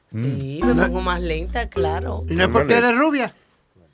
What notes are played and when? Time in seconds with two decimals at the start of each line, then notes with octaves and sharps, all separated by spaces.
0.62 A#1 B3 F4
1.76 E2 G4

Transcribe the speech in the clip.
Sí, me No- pongo más lenta, claro. ¿Y no es porque eres rubia?